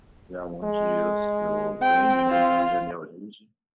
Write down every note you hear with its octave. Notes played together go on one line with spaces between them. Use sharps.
G#3
C4 G5
F4